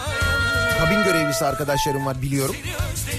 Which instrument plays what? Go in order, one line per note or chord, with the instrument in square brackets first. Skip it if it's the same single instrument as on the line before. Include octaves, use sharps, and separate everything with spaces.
[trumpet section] G#3 A#3 C#5 [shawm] A#4
[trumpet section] E5
A5